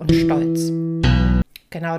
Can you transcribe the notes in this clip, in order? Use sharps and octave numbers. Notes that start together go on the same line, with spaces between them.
E3
B1 B2